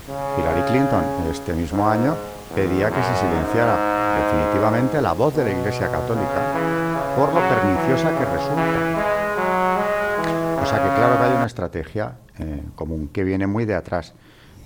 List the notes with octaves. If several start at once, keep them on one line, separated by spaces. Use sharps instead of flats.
C#3
G#2
E2
F#2
G#2
B2
C#3
E3
C#3
F#3
E3
C#3
E3
G#3
F#3
G#3
E3
C#3